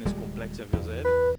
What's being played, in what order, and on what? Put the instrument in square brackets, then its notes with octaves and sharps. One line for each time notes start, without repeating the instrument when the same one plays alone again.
[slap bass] D#1 G3 G#3
E2
[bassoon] B4